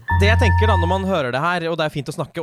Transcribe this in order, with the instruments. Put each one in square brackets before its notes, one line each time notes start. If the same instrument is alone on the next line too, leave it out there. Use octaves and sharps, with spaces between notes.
[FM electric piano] F2 A#5 A6